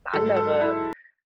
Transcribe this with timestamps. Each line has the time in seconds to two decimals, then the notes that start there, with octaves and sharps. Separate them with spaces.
0.13 G#2 F#3 A4
0.36 A4
0.61 E4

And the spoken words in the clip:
andere